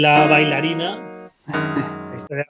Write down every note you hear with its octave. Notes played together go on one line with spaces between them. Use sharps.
F#3 A#3 D#4
F#2 D#3 G#3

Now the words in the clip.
la bailarina. La historia